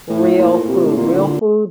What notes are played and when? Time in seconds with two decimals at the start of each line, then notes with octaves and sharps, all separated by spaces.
0.10 A2
0.38 A#2
0.68 C3
0.83 A2
0.97 A#2
1.12 D3